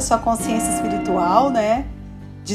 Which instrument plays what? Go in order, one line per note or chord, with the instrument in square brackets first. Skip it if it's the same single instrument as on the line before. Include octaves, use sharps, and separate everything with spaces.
[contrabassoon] B1 [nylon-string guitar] F#3 C#4 [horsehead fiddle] F5